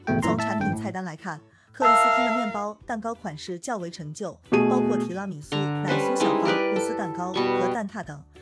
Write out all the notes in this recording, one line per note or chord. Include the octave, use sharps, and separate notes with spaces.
G#1 E2 B2 A3 G5
F#2 A#2 E3 A#5 C6
A2 E5 A5
G#1 G2 G5
A2
A#4 E5 F5 A5 E6
B2 A3 G#4 D#7
D3 A#5
G3 C#4 B4 C5
G3 G#3 D#4 E4
G4 A#4 B4 D5
A4
B2 G3 C#6